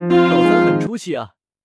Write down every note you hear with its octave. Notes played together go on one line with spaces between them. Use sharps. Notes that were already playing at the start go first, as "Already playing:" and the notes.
Already playing: F3
C4 F4
D#4
G#3
D#3